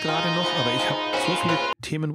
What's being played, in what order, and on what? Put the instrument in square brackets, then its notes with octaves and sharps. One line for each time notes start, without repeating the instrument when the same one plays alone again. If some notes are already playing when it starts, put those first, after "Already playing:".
Already playing: [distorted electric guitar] D#4
[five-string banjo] A#3 F4 G#4
F3 G#3 B3
F3 G#3 B3
[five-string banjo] F3 A#3 C#4 G#4 B4 [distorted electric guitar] F#4
[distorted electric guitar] F4
[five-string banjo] F3 A#3 C#4 G#4 B4 [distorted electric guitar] F4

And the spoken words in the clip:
gerade noch, aber ich habe so viele Themen,